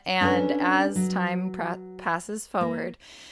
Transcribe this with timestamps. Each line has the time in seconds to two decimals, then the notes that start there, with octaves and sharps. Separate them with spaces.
0.21 C#4 D4 A4 B4 C#5
0.96 F#3
2.61 A#3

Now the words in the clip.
And as time passes forward,